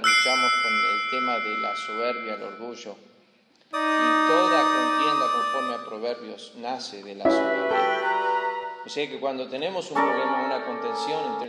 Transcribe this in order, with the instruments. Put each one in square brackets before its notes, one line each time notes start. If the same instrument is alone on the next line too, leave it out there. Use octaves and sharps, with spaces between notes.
[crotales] E6 F#6 C7 D7
[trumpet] D#4 [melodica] D5 D#6
[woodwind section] G3 F#4 B4 [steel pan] C#4 E4 [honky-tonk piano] E5
[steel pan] A4 [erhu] G5
[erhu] A#5
[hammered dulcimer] C#4 A4 A#4 D5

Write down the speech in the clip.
luchamos con el tema de la soberbia, el orgullo. Y toda contienda conforme a Proverbios nace de la soberbia. O sea que cuando tenemos un problema, una contención entre